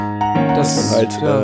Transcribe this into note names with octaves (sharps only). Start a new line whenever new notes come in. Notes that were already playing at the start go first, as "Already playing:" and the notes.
Already playing: G#2
F#5 A#5
D#3 A#3 C#4
F#5 A#5
G#2